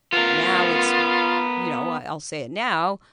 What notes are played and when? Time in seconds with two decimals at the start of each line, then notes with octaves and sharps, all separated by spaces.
0.13 B3 F4 A#4